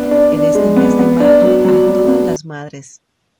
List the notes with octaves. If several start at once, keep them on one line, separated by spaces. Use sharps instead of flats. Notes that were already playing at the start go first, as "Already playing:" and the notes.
Already playing: B3 D4
D4
D4
G#3
B3
B3
D4
F#3
F#3
F#3
B3